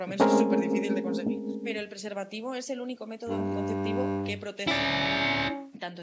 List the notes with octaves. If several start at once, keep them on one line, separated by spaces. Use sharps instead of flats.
G#3 A3 C4 C#4 G#4 A#4
G2
C#4 E4 D5